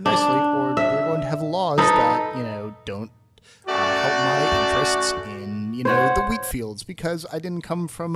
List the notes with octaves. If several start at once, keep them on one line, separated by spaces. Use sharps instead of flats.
D4
E5
D#4 A4 B4
F#2 A3 F#4 D5
C5 C#5 F#5